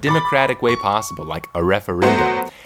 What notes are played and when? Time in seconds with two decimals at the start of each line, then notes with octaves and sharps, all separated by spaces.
0.07 B5 D6 A6
0.69 C#6
2.02 F#3 A3 B3 F#4 C5